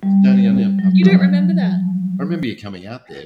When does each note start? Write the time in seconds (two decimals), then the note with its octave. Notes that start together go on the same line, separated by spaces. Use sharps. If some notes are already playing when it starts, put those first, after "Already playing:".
0.03 G3
0.79 F#3
1.03 F3